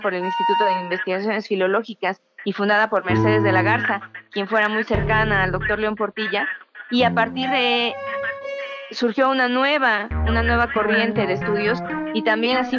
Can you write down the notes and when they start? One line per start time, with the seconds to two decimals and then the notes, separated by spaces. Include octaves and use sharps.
0.19 A#5 F#6
3.09 A2
4.94 D1
6.98 F2
7.38 G5
7.90 C#5
8.42 C#5
10.11 D#2
10.76 G#3
11.16 C#3
11.41 F3
11.67 F3
11.90 D#4
12.53 B3